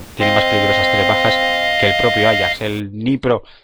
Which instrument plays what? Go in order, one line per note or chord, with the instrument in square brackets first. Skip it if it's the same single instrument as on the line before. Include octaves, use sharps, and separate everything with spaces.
[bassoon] C4 [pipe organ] D#5 F5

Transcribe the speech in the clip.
Tiene más peligrosas tres bajas que el propio Ajax. El Nipro,